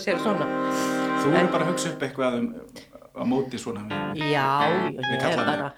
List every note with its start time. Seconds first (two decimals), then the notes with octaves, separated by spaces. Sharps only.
0.11 D#3 G3 C4
3.91 G2 D3 F3
4.21 D#4
4.60 A2 D3 E3 A3 C#4 D4
5.03 G#5
5.38 G3 D4